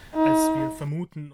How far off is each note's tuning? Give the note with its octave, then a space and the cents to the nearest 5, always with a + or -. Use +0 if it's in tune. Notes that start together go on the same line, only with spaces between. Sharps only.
D#4 +35